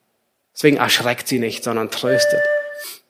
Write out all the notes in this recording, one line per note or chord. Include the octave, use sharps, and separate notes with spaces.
D5